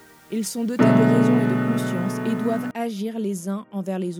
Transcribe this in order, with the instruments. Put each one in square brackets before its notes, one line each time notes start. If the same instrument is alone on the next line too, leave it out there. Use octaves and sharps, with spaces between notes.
[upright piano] B2 D3 F#3 G#3 A3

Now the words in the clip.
Ils sont dotés de raison et de conscience et doivent agir les uns envers les